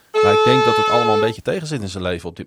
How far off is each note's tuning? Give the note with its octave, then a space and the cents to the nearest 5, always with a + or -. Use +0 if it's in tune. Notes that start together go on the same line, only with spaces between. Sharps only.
A4 -25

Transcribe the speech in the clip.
Maar ik denk dat het allemaal een beetje tegen zit in zijn leven op dit